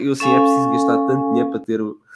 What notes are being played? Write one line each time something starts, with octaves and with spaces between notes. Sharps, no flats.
C#4 A4 F5 G#5